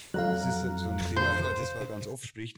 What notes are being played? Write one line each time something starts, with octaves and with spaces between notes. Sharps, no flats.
F2 F#3 F5 A#5 F#6
C5 G6